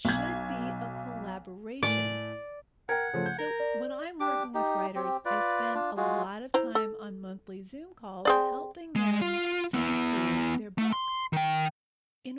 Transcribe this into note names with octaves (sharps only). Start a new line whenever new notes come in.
B1 G#6
A2 D5 G#5
A#4 F#5 G5 G#6
C#3 F3 A3
G6
A#4
D5
D4 G4 D6
D#4 G4
C4 G4
F4 B4 D5
D4 F4
G#3 F4 F#4 G#4
E4 C5 A#5
A4
C4 G#4 D5
G#3
F4
B3 E4
A3
C6
D#3 G5